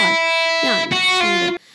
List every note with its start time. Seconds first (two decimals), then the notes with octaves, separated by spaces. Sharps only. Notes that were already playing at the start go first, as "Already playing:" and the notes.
Already playing: E4
0.92 F#4
1.20 F4